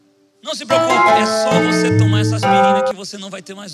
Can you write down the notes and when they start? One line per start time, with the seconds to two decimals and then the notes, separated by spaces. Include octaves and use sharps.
0.70 E4
0.90 F4 G#5
1.06 A3 E5 G#5
1.51 F3 D#4 A4
1.90 A2
2.43 G3 C5 D#6 F#6